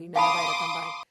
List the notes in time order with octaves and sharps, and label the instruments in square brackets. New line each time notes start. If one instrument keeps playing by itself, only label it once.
[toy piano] F5 A5 B5 [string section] C6 D6 D#6